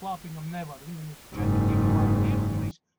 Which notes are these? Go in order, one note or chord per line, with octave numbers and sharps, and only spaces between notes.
F#1 G#2